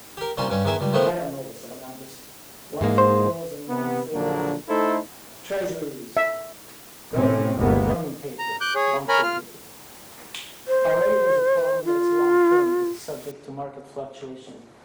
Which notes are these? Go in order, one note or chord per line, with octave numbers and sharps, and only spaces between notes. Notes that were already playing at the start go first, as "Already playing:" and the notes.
G4 A#4
C2 A#2 G3 C#4 C6
G2 G3 C#4
E2 D#3 E3 G#4 E5
C#2 G3
A2 D#3 F3 A3 B3 C4
G#2 G#3 A#3
C5
C3 B3
A#1 D3 F#3 A#3 D4
A3 D#4 E4 A4 C5
E5
A2 C3 C4 C#4
G1 D#2 C3 G#3 A#3 B3
A#5
D6 F#6 G6
G#4 C#5
A#4 C#5 G#5 A#5 B5 F6
F4 F6
C5
F4